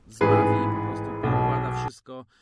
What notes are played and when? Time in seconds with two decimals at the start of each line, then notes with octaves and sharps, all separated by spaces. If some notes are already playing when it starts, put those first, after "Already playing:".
0.21 A1 G#2 E3 G#4 B4
1.23 B1 B2